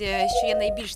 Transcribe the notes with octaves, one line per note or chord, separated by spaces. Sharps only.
F5
F#5
F5
B4
D#5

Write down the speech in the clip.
е, що є найбільш